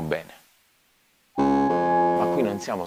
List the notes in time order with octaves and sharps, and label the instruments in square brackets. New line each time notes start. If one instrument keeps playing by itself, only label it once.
[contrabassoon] C#2 [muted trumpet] G#5
[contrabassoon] F2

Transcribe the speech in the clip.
bene. Ma qui non siamo